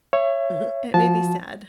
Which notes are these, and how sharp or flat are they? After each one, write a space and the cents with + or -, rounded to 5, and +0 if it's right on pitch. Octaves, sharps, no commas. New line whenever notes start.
C#5 -5 E5 +30
F3 +0 F#4 -25 A5 -15